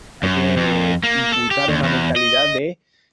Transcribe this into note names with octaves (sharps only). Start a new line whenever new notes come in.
F#2
F2
A#3
A4
G4
D#2
E2
D#5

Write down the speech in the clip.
hay que inculcar una mentalidad de